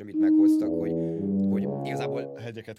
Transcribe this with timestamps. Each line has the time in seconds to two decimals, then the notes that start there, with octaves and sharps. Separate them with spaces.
0.15 D#4
0.60 E2
1.17 G2
1.59 C#2